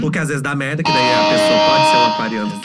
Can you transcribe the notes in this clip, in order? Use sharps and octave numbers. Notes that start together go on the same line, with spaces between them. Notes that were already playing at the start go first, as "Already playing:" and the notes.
F#2 D#4